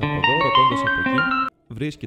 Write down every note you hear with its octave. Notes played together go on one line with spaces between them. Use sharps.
D3
A#5
C#5
C6
C#4
G6
C4
F6
E6